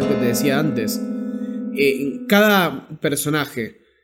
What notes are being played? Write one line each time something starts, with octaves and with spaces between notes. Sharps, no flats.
G#3 A3 B3 C4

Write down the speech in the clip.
lo que te decía antes. Eh, cada personaje